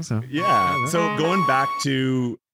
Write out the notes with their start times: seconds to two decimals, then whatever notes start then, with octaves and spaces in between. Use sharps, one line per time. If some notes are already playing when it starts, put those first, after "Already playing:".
0.40 C#6
0.94 G#3
1.27 C#6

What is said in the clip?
So Yeah. So going back to